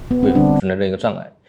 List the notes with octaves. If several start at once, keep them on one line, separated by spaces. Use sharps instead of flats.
B3
C4
D3 G3 D4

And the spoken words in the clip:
会存在这个障碍，